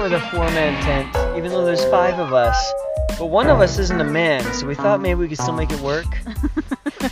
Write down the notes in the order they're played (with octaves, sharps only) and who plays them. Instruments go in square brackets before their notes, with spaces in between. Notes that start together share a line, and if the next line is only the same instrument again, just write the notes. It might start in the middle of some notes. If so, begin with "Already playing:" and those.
[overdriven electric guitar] A#3 F5
F5
F2 D#4
F2 C#3
E2 D4
[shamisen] B4 C#5
[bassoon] C3
C3
[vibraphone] D#6
G5
C#5
D#5
[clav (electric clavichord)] C2 E3 B3 G#4 E5
A3 F#4
B3 A#4
C#3
B2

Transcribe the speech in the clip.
with a four-man tent, even though there's five of us. But one of us isn't a man, so we thought maybe we could still make it work.